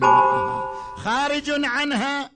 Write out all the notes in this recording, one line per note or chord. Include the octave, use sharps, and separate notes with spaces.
G4 C5 G#5 A5 B5 D6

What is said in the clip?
معها. خارج عنها